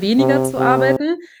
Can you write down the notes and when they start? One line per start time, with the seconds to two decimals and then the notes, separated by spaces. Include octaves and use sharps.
0.19 C3
0.58 C3